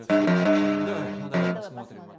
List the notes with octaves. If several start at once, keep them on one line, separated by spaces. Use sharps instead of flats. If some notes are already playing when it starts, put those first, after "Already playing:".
G2
F2
G2
F2